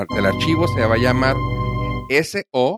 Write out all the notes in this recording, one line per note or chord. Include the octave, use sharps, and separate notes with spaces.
A1 G2 B2 C6